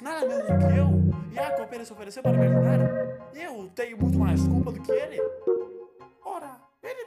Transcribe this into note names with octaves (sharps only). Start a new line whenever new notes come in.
C5
C#5
D#5
F#2 D#3 F#3 C#5 F5
C#5 F5
C3 F3 A#3 C5 D#5
F2 D#3 F#3 C4
A4 C5
A4 C5
F#4 A#4